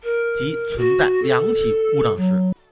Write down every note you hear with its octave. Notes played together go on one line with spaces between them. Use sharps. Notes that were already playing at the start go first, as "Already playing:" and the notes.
A#4
F#4
A4
F#3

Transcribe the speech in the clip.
即存在两起故障时，